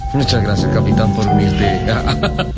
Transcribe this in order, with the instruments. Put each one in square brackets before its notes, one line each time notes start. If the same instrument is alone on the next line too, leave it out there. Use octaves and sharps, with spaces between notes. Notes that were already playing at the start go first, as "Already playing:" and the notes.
Already playing: [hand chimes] G5
[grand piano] F#1
F#2 C#3 E3 A3
[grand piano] G2 [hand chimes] G5
[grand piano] D#3 G3 [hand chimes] F#5
[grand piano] E1 [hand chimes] F5
[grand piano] D2 D3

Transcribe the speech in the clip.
Muchas gracias, capitán, por unirte a,